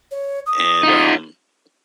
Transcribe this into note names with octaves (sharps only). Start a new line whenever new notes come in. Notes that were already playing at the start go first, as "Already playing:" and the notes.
C#5
D#6
D#4 F4